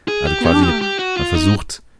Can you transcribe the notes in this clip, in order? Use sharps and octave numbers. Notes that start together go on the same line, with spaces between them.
G#4
G4
G4
G4
G4
F#4
F4
D#4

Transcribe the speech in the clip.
Also quasi, Ah. man versucht